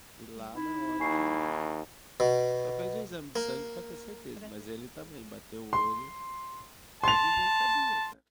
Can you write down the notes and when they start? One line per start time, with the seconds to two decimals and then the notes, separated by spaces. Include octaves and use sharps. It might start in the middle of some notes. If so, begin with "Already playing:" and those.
0.55 D#4 E4
1.00 D#2 G#5 C#6 C7
2.20 B2
3.36 A#3
5.73 C6
7.04 A5 C6 F7